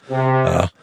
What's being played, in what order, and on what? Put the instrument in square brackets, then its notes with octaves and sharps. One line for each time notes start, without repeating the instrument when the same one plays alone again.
[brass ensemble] C3